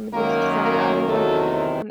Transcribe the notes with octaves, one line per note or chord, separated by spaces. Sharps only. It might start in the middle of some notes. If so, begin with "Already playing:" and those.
F#2 D#3 F#3 A#3 A#4
A#3 A#4
E2 C3 D#3 F#3 A3 A4